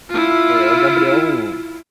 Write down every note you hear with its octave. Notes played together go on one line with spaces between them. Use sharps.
E4 F4